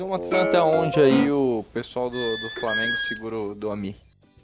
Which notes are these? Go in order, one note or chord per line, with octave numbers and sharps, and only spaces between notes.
F2
G#3 E4 C#5
F#2 F5
C5
A2 A#3 B3
A6
G#6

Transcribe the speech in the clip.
Vamos ver até onde aí o pessoal do, do Flamengo segura do Ami.